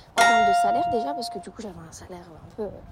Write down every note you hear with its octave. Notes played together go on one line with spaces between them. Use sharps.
F5 A#5